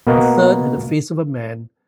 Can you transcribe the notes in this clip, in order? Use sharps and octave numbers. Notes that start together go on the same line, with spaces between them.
B2 A#3 B3 A#4 D#5 F#5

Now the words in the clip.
the third had the face of a man,